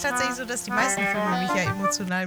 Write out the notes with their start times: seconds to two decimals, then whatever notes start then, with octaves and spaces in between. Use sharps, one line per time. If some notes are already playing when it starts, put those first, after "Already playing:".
Already playing: F3
0.10 B3
0.70 B3
0.80 G3 C4
0.97 G3
1.14 G#3
1.26 D#4
1.31 B3
1.49 D4 F4
1.66 G4
1.84 D5